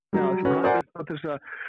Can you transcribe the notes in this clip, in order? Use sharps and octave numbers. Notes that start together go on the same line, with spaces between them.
F#3 G3
C#4 F#4 B4
A#4 C5 D5 F#5 G#5 C6